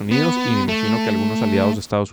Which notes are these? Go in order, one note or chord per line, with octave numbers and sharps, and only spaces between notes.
B3
A3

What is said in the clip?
Unidos y me imagino que algunos aliados de Estados